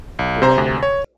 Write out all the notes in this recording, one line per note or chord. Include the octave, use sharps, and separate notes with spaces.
B1
C3 C5 A#5
D2 C3
C#5